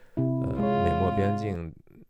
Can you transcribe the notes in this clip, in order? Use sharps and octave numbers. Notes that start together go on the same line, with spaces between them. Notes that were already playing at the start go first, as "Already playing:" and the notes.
C3 E4
G#3 F4 C#5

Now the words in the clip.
呃，美墨边境，